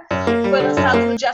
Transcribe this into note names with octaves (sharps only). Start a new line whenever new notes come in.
F#2
A#3
G3
D3
F#2
A#3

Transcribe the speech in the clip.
Que foi lançado no dia